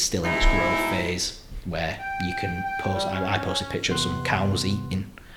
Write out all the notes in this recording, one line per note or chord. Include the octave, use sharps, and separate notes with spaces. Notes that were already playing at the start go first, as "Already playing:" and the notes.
G#2 B2 D#4 E4
G5
G5
G3
C#4
E2 C3 B3 C6 F#6